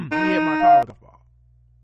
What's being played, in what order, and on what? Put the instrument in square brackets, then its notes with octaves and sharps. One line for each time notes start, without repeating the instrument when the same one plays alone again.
[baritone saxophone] D#4
[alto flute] F5